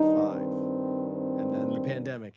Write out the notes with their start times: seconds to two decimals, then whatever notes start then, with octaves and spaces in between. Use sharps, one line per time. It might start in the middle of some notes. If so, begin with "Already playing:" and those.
Already playing: G2 D#3 D#4
0.27 C4
1.12 C4